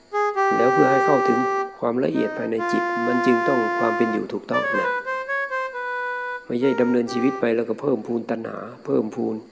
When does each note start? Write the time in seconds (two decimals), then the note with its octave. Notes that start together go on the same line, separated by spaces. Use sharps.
0.13 G#4
0.36 G4
2.14 D#4
2.59 F4
4.52 D5
4.62 C#5
4.73 C5
4.83 B4
5.06 C5
5.28 C#5
5.50 C5
5.73 B4
6.62 A#4
7.07 G4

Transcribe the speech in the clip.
แล้วเพื่อให้เข้าถึงความละเอียดภายในจิต มันจึงต้องความเป็นอยู่ถูกต้องนั่นไม่ใช่ดำเนินชีวิตไปแล้วก็เพิ่มพูนตัณหา เพิ่มพูน